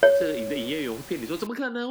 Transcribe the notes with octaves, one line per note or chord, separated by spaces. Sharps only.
C#5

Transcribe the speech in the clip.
这个你的营业员会骗你说，怎么可能？